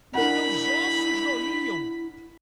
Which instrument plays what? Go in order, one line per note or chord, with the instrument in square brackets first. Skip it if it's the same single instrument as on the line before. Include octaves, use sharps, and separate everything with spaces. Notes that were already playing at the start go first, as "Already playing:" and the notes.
[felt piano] D4 A#4 F#5 [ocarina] E4 [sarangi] B5